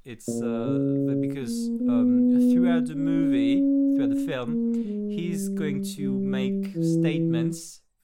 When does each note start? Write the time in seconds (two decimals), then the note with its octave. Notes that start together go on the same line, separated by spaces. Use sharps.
0.28 A#2
0.66 C#3
1.42 A#3
1.80 B3
2.94 C#4
4.46 A#3
4.85 G#3
5.23 G3
5.99 G3
6.75 E3
7.13 E3